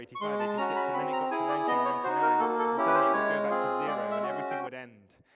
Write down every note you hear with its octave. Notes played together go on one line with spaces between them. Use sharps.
C#6
G#3 C6
A5
C#4 F#4 A#5
A#5
B5
C4 B5
A#5
E4 G#4 G#5
D5
B3 D#5
C#5
D#4 F#4 C5
A#4
A#3 A4
A4
C#4 E4 G4
B4
C5
G#3 C#5
C4 F4 G#4
G#3 D5
E5
C#4 F#4
G5